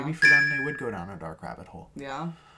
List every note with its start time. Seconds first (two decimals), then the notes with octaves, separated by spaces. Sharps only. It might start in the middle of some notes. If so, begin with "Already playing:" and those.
0.22 G#6 A6 D7